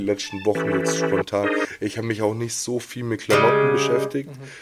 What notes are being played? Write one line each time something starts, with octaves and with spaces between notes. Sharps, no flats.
A5
E3 C#4 G4 A4 B4
D4 D#4 G#4 A#4 C5 D#5
C#3 G3 G#3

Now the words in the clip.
letzten Wochen jetzt spontan, ich habe mich auch nicht so viel mit Klamotten beschäftigt, mhm.